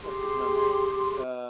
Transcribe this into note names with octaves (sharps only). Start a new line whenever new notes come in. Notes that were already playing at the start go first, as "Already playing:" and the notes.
G4 G#4 C6